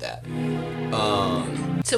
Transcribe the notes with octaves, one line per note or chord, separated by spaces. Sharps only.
D#3 B3 F4 G#4
D3 F3 C4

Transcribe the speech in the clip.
that. Um So,